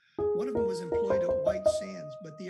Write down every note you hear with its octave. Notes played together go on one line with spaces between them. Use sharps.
G#4
A#4
A#4
C5
C5
D#5
D#5